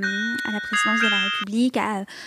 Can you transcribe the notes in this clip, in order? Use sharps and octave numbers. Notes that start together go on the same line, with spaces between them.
F#6 G6 A#6
D#6 G#6 C7 F7
F6 G6 D7 E7 G7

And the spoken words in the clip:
à la présidence de la République à